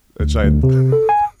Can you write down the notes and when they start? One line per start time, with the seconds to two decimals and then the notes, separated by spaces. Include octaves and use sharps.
0.20 D2
0.43 D2
0.63 C3
0.92 A4
1.09 G#5